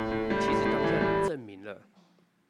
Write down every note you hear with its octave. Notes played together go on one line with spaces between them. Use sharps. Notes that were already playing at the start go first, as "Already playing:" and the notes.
Already playing: A2
A2
G3
A2
A2
E3
G3